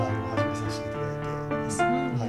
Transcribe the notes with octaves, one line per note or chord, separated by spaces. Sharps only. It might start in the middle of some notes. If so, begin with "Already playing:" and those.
Already playing: C4 F4 C5
A2
A2 D4 D5
A2
D3
D3
A3 D4 D5
D3 F4 F5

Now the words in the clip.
あの始めさせていただいております。うん。はい。